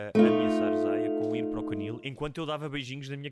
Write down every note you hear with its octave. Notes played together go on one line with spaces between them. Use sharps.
A3 D#4 F4